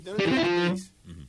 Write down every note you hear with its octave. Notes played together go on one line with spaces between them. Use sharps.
G3
E3
C4
E4
F3